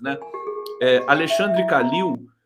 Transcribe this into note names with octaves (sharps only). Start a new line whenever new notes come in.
A#4
G#5
G4
G#4
D#5
G4
G5
E5
E5
E4
A#5
A#5